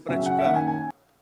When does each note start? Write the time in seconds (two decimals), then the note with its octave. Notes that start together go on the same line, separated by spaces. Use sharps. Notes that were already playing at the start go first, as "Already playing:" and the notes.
0.08 C#3 F#3 C#4 E5
0.26 F#5
0.39 E5
0.44 D#3 A#3 C#4 F#5
0.55 G#5
0.67 G#5